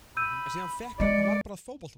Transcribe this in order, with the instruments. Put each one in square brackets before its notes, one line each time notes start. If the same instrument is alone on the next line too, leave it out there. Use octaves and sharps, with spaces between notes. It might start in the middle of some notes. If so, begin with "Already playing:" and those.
[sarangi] B5 [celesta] E6 G6 D#7
[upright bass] G#3 [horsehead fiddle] D5 [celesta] D#5 C#7